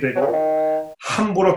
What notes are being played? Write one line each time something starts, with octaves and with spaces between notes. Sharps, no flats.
F#3
C#3
A#2
D#3